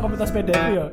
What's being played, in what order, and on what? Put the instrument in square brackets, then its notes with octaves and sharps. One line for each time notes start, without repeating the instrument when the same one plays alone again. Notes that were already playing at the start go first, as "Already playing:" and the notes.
Already playing: [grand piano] C#3
B3
E4
E4
[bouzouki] E3 [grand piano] F#3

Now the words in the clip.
komunitas sepeda aku ya